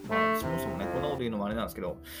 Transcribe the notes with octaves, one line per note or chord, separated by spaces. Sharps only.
A3
C3
F2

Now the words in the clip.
まあ、そもそもね、こんなこと言うのもあれなんですけど、